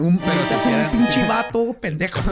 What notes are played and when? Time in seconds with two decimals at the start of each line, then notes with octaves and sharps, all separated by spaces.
0.21 D#4 E4 G4 D5
1.00 B3 D#5 G#5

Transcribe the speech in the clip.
Un, pero si hicieran, un pinche vato pendejo.